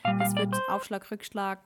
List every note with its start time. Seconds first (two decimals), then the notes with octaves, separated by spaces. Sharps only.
0.05 A#2 G3 F5
0.20 F5
0.37 D5
0.53 C5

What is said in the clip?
Es wird Aufschlag, Rückschlag.